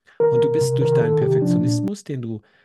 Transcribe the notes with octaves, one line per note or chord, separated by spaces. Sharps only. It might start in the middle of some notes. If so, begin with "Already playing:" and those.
D#3 A#4
C3
C3
D#3 A#4
D#3 A4
C3 G4
F3 D4
A#2